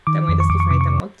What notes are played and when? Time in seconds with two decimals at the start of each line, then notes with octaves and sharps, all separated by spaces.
0.07 D#3 D6
0.29 F2
0.40 C#6
0.50 F2 D6
0.60 C#6
0.71 C3 D6
0.81 C#6